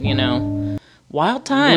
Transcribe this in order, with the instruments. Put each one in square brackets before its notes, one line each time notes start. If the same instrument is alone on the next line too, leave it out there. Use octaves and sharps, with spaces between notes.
[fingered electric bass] G#2 G#3 B3 D4